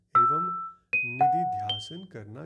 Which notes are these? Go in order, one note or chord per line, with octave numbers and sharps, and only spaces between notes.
E6
D#7
F#5
G7